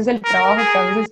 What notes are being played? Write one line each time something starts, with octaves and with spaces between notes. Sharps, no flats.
A#4
G#4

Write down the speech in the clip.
es el trabajo que a veces